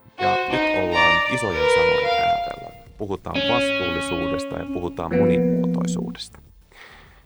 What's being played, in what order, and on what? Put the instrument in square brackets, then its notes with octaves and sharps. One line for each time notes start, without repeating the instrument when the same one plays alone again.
[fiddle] F#4 C5
D#4
D5 A#5
D5
A#4 B4
F5
[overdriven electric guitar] C#4
[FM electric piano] F3 A#3 B3